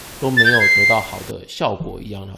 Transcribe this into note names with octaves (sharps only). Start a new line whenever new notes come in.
A6
G6
G#6
C7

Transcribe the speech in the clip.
都没有得到好的效果一样的。